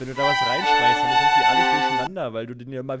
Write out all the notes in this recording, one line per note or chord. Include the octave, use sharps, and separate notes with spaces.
G5 B5
D4 A4 F#5 A5
F#5 A5
C4 G4